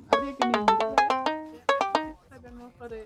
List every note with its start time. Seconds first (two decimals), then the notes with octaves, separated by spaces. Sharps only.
0.13 C#5
0.42 F#4
0.54 G#3
0.68 A4
0.80 A3
0.98 G#4
1.10 C4
1.26 D#4
1.69 C#5
1.81 G4
1.95 D#4